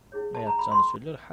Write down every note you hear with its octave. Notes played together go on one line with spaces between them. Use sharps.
C#4 E4 G#4 C#5
A5
A#5
B5
C6